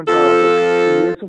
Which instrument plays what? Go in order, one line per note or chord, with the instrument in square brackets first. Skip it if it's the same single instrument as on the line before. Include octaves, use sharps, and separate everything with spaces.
[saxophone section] F2 F3 A4